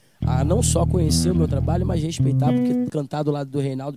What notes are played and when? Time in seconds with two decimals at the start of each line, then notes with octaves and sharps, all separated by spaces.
0.22 D#1
1.09 E2
1.35 E2
1.48 E1
2.19 C3
2.47 B3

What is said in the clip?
a, não só conhecer o meu trabalho, mas respeitar, porque cantar do lado do Reinaldo,